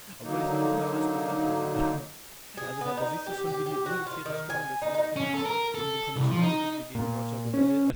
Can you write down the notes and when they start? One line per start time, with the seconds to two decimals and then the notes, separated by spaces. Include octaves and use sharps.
0.24 D3 F#3 A#3 D#4
2.57 G#4
2.81 B3
2.97 D#4
3.26 G4
3.47 G4
3.66 G4
3.86 F#4
4.07 F4
4.26 D#3
4.50 G#5
4.82 D#4
4.95 D#4
5.16 C#4
5.34 A4
5.46 A#4
5.75 A4
6.16 C2
6.30 F3
6.42 D#4
6.95 A#2
7.54 C#4